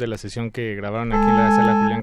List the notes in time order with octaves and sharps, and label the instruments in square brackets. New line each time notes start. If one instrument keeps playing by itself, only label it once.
[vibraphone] G#3 [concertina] A4 [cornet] G#5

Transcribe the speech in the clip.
de la sesión que grabaron aquí en la sala Julián